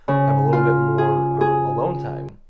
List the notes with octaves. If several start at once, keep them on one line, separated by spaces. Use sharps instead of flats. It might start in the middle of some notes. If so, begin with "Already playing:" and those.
C#3
F4
G#4
G#4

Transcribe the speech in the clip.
have a little bit more um, alone time,